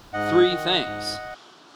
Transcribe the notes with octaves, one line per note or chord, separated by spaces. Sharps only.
G#2 D#5 F#5
D#3
G#2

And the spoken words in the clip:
three things.